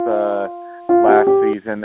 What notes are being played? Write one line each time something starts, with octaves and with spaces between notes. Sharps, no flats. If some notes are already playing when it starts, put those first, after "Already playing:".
Already playing: F4
F4
G4
G4